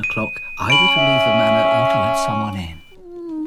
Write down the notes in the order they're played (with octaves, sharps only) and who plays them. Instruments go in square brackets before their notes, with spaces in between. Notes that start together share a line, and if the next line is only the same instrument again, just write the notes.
[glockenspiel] D#7
[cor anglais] C#4 [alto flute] B5 [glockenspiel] D7 F#7
[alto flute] E5